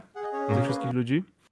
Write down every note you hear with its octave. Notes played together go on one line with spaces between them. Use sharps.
G#4 F#5
D#5
C#4 C#5
A#3 A#4
A#3 B4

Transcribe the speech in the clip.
tych Mhm. wszystkich ludzi.